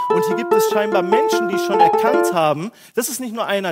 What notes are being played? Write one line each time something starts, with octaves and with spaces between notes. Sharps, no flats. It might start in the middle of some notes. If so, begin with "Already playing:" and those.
Already playing: B5
A4
F4
A4
A4
F4
A4
F4
F4
A4
G#5
A4
D5
F4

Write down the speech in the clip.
Und hier gibt es scheinbar Menschen, die schon erkannt haben, das ist nicht nur einer,